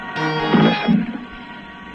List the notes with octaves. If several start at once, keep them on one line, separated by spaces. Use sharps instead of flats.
D#3 A#4
D#3 G#4
G#4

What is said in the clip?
Listen.